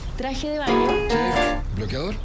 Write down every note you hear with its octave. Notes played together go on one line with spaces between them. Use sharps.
C2 F#3 A#3 B3 E4 G#4
C#2 G#4
A#3 B3
D#2 D4 F4 C#5 D5 F5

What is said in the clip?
Traje de baño. Check. Bloqueador.